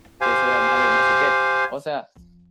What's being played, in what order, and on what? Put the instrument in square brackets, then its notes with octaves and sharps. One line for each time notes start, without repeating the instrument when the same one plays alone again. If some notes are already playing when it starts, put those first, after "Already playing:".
[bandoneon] G4 C5 F5 G#5